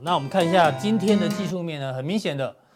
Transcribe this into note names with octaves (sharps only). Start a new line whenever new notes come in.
G4
E4
C3
G#3
F3